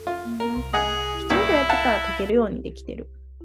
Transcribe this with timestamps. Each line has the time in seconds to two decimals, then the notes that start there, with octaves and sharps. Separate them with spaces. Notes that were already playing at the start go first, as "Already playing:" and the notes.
0.07 F4
0.40 A#4
0.74 G#4 D#5 F#5 G#5
1.30 G2 A#2 E4 E5
1.69 F5 F#5 A5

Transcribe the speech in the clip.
なんていうの？きちんとやってたら解けるようにできてる